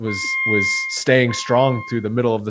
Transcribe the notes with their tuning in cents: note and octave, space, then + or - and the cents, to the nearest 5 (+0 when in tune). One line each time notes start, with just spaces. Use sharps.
C6 +25
C6 +30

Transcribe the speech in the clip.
was was staying strong through the middle of the